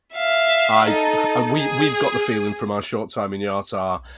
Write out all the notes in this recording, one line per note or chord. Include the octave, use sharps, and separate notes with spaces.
E5 F5
D#4 A4
G#4